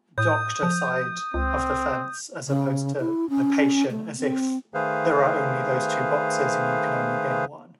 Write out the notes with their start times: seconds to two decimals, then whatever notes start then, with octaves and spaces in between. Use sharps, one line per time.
0.18 A2 D#6 G6
0.63 F3
1.34 C#2 C4
2.48 C#3
3.00 E4
3.29 C#4
3.90 A3
4.18 C4
4.74 D#3 A3 G#4 B4 C5 F5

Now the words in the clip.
doctor side of the fence as opposed to the patient, as if there are only those two boxes and you can only be in one.